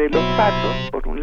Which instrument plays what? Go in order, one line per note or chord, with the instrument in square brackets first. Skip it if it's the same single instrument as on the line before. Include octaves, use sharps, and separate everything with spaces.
[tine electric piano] B2 F#3 [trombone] E4 [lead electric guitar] G4 C5